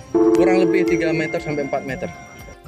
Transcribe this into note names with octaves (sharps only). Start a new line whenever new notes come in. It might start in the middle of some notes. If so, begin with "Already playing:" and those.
E4 F4 A4